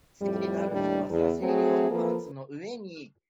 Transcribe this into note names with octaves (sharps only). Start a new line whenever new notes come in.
F2 A2 G3
D#2 A2 G3 D4
E2
F#3 A3 C4 G#4
F3 A#3 A4 B4